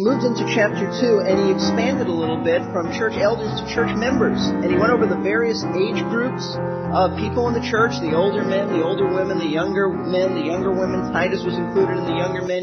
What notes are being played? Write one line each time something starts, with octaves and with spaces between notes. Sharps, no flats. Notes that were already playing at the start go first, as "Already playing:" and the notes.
C3 E3 G3 A#3
C3 E3 G3 A#3
A#2 F3 A3 C4
A#2 F3 A3 C4
G2 E3 G3 C4 D#4
G2 E3 G3 C4 D#4
A2 F#3 B3
A2 F#3 B3
A2 F#3 A#3 C#4
A2 F#3 A#3 C#4
C#2 C#3 F#3 A3
C#2 C#3 F#3 A3
C2 B2 G3 B3 E4
C2 B2 G3 B3 E4
G2 D3 F3 A#3 D#4
G2 D3 F3 A#3 D#4
G#2 D#3 G3
G#2 D#3 G3
C#3 E3 G3 C4 F4
C#3 E3 G3 C4 F4
C3 F3 G#3 C4 F4
C3 F3 G#3 C4 F4
F2 C3 D#3
F2 C3 D#3
C#3 F#3 B3
C#3 F#3 B3
A#2 F3 A3 C#4
A#2 F3 A3 C#4
C#3 E3 G#3 C4 F4
C#3 E3 G#3 C4 F4
G#2 E3 G3
G#2 E3 G3
B2 G#3 C#4 F4
B2 G#3 C#4 F4
C2 B2 F#3 A#3 D#4
C2 B2 F#3 A#3 D#4
A#2 F3 A3
A#2 F3 A3
C3 E3 G#3 C#4 E4
C3 E3 G#3 C#4 E4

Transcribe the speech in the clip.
moved into chapter 2 and he expanded a little bit from church elders to church members. And he went over the various age groups of people in the church, the older men, the older women, the younger men, the younger women. Titus was included in the younger men.